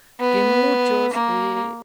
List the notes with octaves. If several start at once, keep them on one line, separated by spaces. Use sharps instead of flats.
B3
A#3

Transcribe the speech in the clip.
que muchos